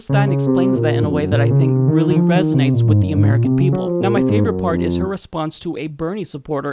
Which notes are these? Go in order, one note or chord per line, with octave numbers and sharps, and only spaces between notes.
C#3
C#3
C3
A#2
F#2
F2
F#2
A#2
C#3
C3
D#3
D#3
F3
D#3
C3
A#2
G#2
F#2
G#2
A#2
C3
C#3
F#3
F3
A#2
C3
G#2
F#2
F2